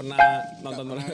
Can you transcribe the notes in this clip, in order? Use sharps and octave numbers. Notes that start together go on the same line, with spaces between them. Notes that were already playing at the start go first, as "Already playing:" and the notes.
F5 G#5 G6